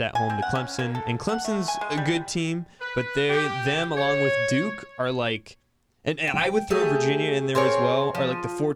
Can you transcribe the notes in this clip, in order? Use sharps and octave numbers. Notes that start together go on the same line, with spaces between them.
G#5
C4
F#5
C#4
A#3
A4
F#5
A3
G#5
G#3
G3
B4
G4
C#5
G5
A3 G4 G#4
C4 G#4 A#4 C#5
F3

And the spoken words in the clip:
at home to Clemson. And Clemson's a good team, but they them along with Duke are like, and, and I would throw Virginia in there as well. Are like the four